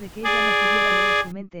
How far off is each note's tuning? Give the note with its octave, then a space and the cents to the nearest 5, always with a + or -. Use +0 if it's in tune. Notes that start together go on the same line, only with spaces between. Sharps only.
G#4 +0 D5 +5